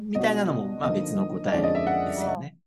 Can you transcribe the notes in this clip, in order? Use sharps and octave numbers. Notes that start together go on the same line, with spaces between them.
B2 G3 B3 D4 F#4 D#5
D3 F3 A#3 D#4 D#5
F2 D3 F3 G#3 C#4 D5
D#5
E5
F#5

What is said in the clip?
みたいなのも、まあ別の答えですよね。